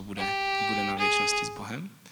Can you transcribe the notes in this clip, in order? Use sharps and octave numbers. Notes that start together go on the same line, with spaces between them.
G4
G#4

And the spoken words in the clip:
bude, bude na věčnosti s Bohem